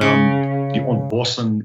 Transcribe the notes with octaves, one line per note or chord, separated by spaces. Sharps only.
C#3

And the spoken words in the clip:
ehm um, die ontbossing